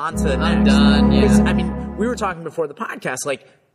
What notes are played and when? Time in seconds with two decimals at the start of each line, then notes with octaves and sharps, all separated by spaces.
0.13 C#2 F3 G#3 B3